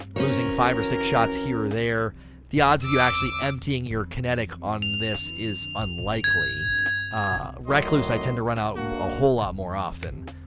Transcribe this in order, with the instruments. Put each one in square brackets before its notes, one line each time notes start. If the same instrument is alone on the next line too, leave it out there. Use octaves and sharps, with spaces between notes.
[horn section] E3 F#4 A#4 [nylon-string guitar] C#4 C5 C#5
[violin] D6 E6
[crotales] F7
G#6
[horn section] A2 D#3 F#3 A#4 D#5 C6
A#3 D4 F#4